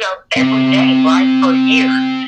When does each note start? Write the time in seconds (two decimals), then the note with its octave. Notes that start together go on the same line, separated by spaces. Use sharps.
0.37 C4 E5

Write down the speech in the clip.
know, every day, right, for years.